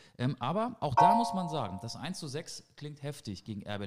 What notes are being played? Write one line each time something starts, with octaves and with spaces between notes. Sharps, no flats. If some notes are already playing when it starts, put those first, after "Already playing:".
C#5 F5 A5 A#5 C#6